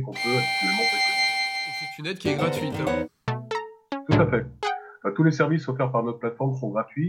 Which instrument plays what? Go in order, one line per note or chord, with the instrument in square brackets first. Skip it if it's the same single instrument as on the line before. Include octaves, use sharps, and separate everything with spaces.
[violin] G5 C7
[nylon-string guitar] A#3 D4 F#4 G4
D3 A#3 B3 D4 C5 F#5
C4 A#4
D2 D3 D#3
E2 B3 D#4 C5 C#5 F#5
[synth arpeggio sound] B2 A3
A4 A#5
C#4
C#2 A2 D3 F#3 G#3 D4
G#4 F#5 G5